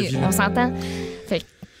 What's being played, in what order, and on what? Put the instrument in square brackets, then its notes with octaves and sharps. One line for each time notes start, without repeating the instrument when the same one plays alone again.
[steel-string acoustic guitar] F2 G3 C4 A4 G#5